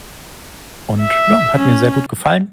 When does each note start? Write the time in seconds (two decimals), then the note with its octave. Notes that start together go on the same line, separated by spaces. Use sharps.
1.01 E5
1.58 C#4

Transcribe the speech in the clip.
Und ja, hat mir sehr gut gefallen.